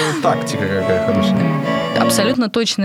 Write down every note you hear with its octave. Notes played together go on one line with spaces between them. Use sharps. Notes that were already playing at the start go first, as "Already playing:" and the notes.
C#3 E3 A#3 C#4 A#4
D3 A3 C#4 D5
C#3 F3 A3 C#4 E5
C#3 E3 A#3 C#4
C#3 G3 C#4
E3 A3 C#4 D5
A#2 F3 A#3 C#4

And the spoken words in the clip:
тактика какая хорошая. Абсолютно точно.